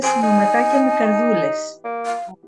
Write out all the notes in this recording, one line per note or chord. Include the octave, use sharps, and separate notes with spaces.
C4 G#5
D#4
A#3
F5